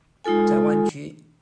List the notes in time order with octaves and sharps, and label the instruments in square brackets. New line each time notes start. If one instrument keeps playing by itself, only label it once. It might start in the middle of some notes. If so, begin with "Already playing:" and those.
[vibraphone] G#3 D#4 F4 A4 G#5